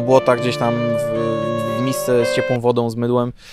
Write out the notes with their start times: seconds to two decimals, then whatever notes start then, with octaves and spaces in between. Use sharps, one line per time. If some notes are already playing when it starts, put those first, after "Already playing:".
Already playing: F3 D4
0.11 A3 D5
0.37 D3
0.64 D3
0.90 D4
1.15 D3 C#5
1.42 F3
1.68 G3
1.94 G3
2.19 B3 C5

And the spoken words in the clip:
błota gdzieś tam w, w misce z ciepłą wodą, z mydłem,